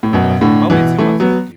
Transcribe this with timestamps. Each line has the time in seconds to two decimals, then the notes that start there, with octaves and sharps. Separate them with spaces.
0.03 A2
0.13 F#2 B2
0.41 A2 D3
0.70 B2 E3
0.98 E3 A3
1.20 F#3 B3